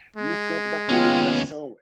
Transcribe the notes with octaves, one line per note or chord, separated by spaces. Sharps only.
G#3
D#2 B3 C#4 F4 G5